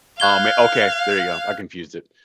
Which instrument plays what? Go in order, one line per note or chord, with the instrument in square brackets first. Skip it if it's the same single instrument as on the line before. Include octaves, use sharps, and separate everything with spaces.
[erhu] F5 [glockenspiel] F#6 G#6 G7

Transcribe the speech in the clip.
Oh, man. Okay, there you go. I confused it.